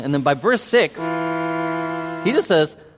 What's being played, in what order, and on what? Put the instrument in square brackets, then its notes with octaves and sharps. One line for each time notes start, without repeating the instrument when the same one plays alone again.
[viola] E3 F4